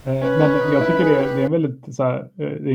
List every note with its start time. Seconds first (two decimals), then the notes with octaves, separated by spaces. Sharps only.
0.21 C#4 B4
0.41 C#4
0.61 D#4
0.81 E4
0.99 G#4
1.19 G4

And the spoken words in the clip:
Eh, men jag tycker det är, det är en väldigt så här, eh, det är